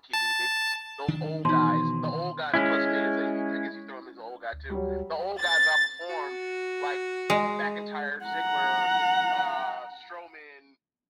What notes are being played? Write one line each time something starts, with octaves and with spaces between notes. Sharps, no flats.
A5
D#3 D4
B2 E3 D#4 C6
G#3 C#4 E4
D2
F#3 G3
A6
F#4
G#3
F#5 A#5